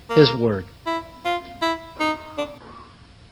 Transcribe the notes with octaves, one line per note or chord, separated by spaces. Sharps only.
A#3
E4
F4
E4
D#4
D4